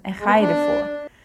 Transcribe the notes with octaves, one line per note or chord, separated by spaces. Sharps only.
G#3
B3
A2
D4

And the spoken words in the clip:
en ga je ervoor?